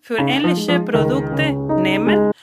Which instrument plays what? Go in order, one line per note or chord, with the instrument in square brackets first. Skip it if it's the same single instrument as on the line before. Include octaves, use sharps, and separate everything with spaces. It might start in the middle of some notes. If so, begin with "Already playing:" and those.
[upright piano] C#3 [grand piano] D#4
[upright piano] F3
[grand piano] G#3
[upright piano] F3
[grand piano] C#2 [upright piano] D#3
[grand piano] C#3
D#4
G#3